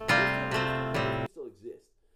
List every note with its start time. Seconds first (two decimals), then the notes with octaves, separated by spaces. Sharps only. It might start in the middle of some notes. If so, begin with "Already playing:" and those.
Already playing: A3
0.08 C3 G3 C4 F4
0.51 C3 A3 C4
0.94 A2 G3 C4